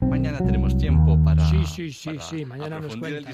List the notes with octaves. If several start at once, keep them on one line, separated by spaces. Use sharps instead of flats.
B1 C4
C2 F#3
D#2